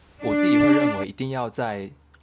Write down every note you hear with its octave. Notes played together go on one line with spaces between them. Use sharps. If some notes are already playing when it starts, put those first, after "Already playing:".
D4